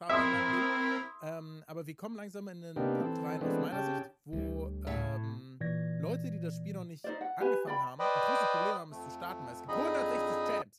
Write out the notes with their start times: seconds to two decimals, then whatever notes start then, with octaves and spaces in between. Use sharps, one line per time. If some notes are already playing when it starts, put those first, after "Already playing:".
0.09 C4 E4 A#4 E5 C6 D#6 E6
2.76 C3 A#3 B3 D4 D#4 G4
3.01 E3 C4 A4
3.41 E3 G#3 A3 B3 C4 D4
3.72 C#3 C#4 G4 G5 A5
4.33 D2 G3
4.87 A2 E5
5.61 A#2 E3 D5 G#6 A#6
7.04 D#4 C5 D5
7.21 F#5
7.40 G4 B4 G#5
7.67 D5 G5 B5
7.99 B4 C5 D5 D#5 G5 B5
8.91 F2 A3
9.68 F2 D3 D#4 G#4 D#5 B5